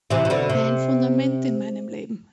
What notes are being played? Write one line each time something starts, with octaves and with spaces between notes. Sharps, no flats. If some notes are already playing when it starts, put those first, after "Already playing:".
C3 E3
C3
B2 D3
C3